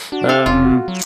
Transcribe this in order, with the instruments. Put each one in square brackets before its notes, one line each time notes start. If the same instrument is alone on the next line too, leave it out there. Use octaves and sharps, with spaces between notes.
[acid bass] D4 [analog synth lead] F#4
[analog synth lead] G4 [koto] A4 F5
[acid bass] E1 [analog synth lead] C#4 [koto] F4
[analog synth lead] F#4
[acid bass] F#3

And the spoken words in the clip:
ähm,